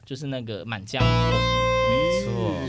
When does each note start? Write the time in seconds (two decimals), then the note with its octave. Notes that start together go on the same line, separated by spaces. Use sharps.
1.00 A#1 B4 E5
1.32 C5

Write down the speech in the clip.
就是那个《满江红》，没错。